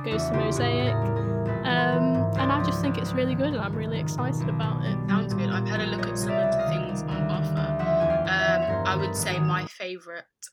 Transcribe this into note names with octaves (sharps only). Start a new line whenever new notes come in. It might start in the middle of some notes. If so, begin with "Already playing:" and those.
Already playing: C#3 D4
E2 E4 F#4
C#3 F4 G4
A2 F#4 G#4
A2 A4
G#4 A#4
G3
G#4 A#4
E3
A#1 A4 B4
E3
A#4 C5
E3
G#2
C#2 C5 D5
F3
C#2
C#2
D#3
F1
F1
D#3
B2
B1
B2
G3
G3
A#2
A#2
A#1
G3 C#5 D#5
C3 D#5
D5 E5
C#2
D#5 F5
D#3
G3
D2
D2
D2
F3 E5 F#5
E2 G#5
F5 G5
E2
E5 F#5
F3
C#5
G2 A#4 C5
D#3
A4 B4
G#1
F#4 G#4
D#3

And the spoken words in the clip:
goes to Mosaic. Um, and I just think it's really good and I'm really excited about it. Sounds good. I've had a look at some of the things on offer. Um, I would say my favourites